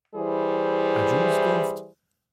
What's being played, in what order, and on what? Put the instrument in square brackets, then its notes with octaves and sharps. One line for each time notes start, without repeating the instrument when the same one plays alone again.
[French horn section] E3 G3 E4 G#4 C5